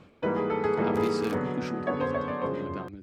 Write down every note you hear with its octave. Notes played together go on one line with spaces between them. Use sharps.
G#2 E3 G3 A#3 B4
G#4
A4
G#4
G#2 E3 G3 A#3 G#4
A4
G#4
D3 F#3 B3
D3 F#3 B3 C#5
C5
C#5
D5
F#2 C#3 F3 G#3 C5